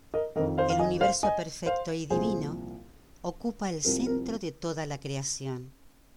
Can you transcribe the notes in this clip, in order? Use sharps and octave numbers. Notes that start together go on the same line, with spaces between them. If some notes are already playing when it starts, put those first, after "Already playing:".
A#4 D#5
F2 D#3 A#4 D#5
C5 F5
F5
D#5 G#5
C5 F5
D#5 G#5
C5 F5
C2 A#2 F3 G#4 C5
C2 C3 F3 A#4
A#4